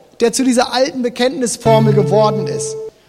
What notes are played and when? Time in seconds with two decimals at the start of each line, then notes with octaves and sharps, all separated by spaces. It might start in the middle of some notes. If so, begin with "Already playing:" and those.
1.66 C#3 A4